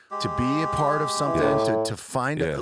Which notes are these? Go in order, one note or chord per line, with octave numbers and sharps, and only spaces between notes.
G#3 G4
E3
A2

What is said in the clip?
to be a part of something, Yes. to to find Yes.